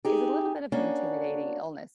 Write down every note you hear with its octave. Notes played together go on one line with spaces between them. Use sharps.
C4 D#4 G4 G#4
A#3 C#4 D4 F#4 G#5